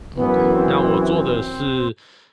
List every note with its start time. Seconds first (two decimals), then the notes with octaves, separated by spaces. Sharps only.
0.17 F#2 E3 B3
0.54 C4
0.91 C4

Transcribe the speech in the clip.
OK，那我做的是。